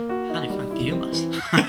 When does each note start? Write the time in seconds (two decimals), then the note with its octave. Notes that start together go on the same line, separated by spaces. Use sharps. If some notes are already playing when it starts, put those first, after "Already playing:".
Already playing: A#3
0.09 F#4
0.30 D#4
0.50 G3
0.71 E4
0.92 C4
1.12 E3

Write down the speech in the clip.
Han är fan grym alltså.